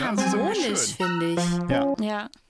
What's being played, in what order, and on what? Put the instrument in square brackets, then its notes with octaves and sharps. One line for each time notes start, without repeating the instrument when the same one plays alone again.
[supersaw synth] C4 G#5
A#5 E6 F#6
F3
[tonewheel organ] C#4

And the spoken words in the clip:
ne? Irgendwie harmonisch, finde ich. Ja. Ja.